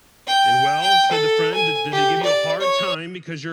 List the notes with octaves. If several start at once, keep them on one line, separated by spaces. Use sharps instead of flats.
G5
G5
A4
G#5
G4
D5
C#5